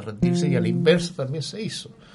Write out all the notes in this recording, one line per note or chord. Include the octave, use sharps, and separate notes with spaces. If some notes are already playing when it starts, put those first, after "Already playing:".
F3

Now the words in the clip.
rendirse y a la inversa también se hizo.